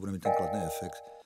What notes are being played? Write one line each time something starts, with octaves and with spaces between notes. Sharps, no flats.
A#4 D5 D#5 F5 G5 G#5